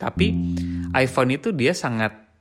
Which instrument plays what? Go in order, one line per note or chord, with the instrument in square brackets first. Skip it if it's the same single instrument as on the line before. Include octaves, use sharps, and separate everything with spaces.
[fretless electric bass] F2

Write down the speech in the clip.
Tapi iPhone itu dia sangat